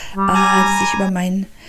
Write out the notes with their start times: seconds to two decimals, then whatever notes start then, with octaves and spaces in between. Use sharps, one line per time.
0.16 G3
0.35 G#5 A#5